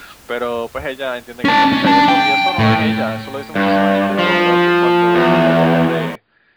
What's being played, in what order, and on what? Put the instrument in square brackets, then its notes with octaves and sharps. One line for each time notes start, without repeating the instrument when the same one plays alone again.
[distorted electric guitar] C#4 A5
C#4
D4 A5
G5
A2
[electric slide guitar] G2
F3
E2